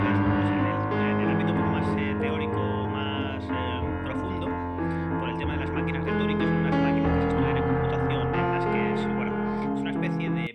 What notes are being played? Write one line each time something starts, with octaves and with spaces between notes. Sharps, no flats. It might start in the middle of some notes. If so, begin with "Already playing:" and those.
Already playing: G#1 G2 G#3
G#1
C4
G#3
E3
F2
G#2
A#3
G#2
G#2
F2
F2
F1
F2
F2
E3
F2
F1
E3
G#3
E3
C#4
E1
C3
C3
C3
F3
G#3
G#3
G#3
C#3
E3
E3